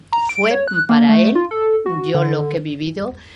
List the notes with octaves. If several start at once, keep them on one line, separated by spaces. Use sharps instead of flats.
A#5
D7
C#5
F#6
A#3
A3
F4
A4
F#4
D3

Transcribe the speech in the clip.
fue para él, yo lo que he vivido,